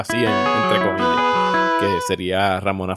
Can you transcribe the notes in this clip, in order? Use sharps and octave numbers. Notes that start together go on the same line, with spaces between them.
E4
B3 C#5
G#4
F#3
E4
B3 B4
G#4
F#3
E4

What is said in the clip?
así en, entre comillas, que sería Ramona